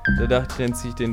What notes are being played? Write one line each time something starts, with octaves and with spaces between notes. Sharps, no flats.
C2 G6